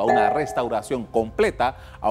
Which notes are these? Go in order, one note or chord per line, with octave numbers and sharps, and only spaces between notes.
G#4 D#5 E5 F#5 G5